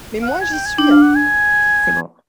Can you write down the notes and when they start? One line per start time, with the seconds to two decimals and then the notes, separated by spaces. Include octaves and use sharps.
0.22 F5
0.29 F#5
0.41 G#5
0.53 G5
0.66 G#5
0.78 D4 G5
0.91 F5
1.03 F#5
1.16 G#5